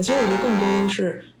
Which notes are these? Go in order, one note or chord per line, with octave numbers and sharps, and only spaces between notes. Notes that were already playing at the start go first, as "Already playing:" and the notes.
F2
G2
C3
A#2
G2
F2